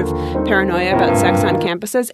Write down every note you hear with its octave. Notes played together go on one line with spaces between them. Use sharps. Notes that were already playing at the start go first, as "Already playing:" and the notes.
Already playing: D#2 D3 F3 A#3
D3 G3 C4 D#4
A2 C3 F3 A#3
G2
D#3 A#3 F4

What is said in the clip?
of paranoia about mm-hmm. sex on campuses.